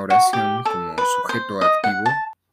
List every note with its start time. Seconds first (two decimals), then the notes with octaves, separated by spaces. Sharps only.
0.10 F#4
0.33 G4
0.65 A4
0.98 B4
1.29 C5
1.61 D#5
1.84 F#5
2.06 A5